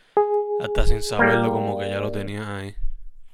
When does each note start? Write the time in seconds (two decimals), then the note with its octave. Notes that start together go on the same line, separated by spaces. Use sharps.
0.17 G#4
1.19 G3 A#3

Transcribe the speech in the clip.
hasta sin saberlo como que ya lo tenías ahí.